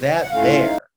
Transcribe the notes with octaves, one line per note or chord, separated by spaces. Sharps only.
F#5
A2 A3 C#4 F4 F5
F#5
F5
D#4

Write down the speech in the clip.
that there.